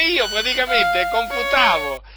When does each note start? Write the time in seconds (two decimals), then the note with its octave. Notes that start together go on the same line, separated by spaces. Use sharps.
0.18 F#6
0.68 F5
1.31 C#5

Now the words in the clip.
io praticamente confutavo,